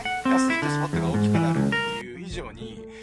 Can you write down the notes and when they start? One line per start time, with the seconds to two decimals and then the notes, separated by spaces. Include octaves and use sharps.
0.05 F#5
0.25 C4
0.50 E4
0.62 D3
0.93 E2
1.14 G#2
1.34 E3
1.56 C#2
1.72 A#4